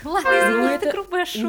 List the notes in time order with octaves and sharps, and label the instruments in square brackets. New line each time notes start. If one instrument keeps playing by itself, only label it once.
[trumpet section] A#3 F4 C5